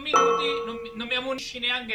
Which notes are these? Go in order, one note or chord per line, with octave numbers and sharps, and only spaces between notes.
A#4 C#6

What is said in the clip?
minuti non, non mi ammonisci neanche